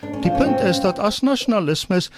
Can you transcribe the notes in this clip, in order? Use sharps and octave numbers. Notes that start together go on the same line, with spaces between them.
D4
C#4
F3
C#4
C4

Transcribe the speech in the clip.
Die punt is dat as nasionalisme